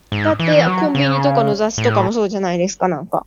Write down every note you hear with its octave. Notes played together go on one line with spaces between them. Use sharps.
G#2
E3
D#3
E3
F#3
C#3
A2